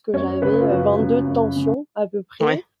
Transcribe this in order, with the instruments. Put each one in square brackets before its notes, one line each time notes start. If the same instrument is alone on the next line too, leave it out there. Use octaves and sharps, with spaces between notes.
[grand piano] F#2 C#5
C#3 B4
F4
F#2 F#4
C#3
F#2
C#3